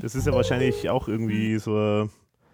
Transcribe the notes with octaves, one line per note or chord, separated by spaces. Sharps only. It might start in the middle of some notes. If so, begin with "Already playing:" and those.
G1 G2 F3
C5
A#4
G#4
A#2 G3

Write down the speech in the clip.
Das ist ja wahrscheinlich auch irgendwie so eine,